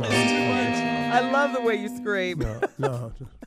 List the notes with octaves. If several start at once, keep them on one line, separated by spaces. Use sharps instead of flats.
A#3 B3 D#4 G4 D5 C#7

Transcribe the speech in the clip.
No, I'm- I'm- I love the way you scream. No, no,